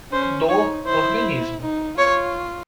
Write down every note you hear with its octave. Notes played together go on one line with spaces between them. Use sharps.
C#4 C5
D#4 C#5
E4 C5
D#4
F4 C#5